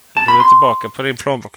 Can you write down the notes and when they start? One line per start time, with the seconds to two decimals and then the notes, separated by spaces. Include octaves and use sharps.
0.17 A5
0.28 B5
0.40 C6